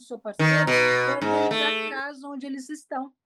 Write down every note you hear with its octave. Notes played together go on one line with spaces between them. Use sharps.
D#3
B2
G#2
A3